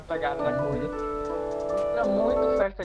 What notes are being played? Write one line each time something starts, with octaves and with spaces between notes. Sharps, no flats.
E3
D4
B4
A4
E3
D5
C3
A3
A4